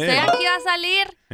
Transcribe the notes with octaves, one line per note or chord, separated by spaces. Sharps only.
D5
G#4
F5
B4